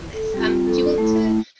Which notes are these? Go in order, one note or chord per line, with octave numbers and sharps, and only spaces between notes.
A4
G3 C4 F4 G4
A4
A3 E4